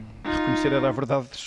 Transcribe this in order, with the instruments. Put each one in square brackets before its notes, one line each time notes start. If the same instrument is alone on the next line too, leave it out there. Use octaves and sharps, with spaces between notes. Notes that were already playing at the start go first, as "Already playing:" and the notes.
[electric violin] D#4 F4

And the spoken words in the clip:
reconhecer era a verdade